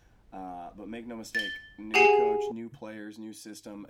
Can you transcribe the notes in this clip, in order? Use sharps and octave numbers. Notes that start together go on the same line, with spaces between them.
A6 G7
G4 G#4 F#5 G#5 C7